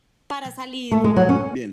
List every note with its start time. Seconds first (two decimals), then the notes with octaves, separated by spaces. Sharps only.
0.91 A3
1.04 G#3
1.16 F#3
1.29 C#4